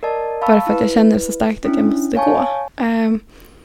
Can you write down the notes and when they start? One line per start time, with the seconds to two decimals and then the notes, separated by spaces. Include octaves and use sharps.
0.03 A#4 D5 D#5 A5
0.42 F5 A5 B5 C#6 E6
0.67 E4 B4
1.65 C#4 D4 E4
2.15 C#5 F5 G#5 A5 C#6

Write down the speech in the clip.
Bara för att jag känner så starkt att jag måste gå. Um,